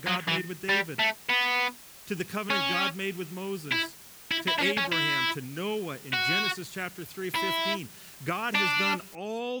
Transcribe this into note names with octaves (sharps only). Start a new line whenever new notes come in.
F#3
E3
G3
A3
B3
C#4
E4
E4
E4
D4
C#4
C#4
E4
F#4
E4
D4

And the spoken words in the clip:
God made with David, to the covenant God made with Moses, to Abraham, to Noah in Genesis chapter 3 15. God has done all